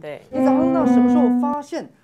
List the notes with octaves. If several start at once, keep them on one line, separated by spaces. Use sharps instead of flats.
C4
B3